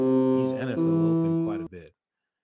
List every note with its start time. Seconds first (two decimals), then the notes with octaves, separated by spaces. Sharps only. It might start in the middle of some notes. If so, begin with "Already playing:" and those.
Already playing: C3
0.76 E3